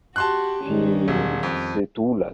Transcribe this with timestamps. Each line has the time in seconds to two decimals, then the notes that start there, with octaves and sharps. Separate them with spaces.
0.16 F#4 G4 A5 C6 F#6
0.64 D#3 G3 C#4
1.08 E1
1.43 F2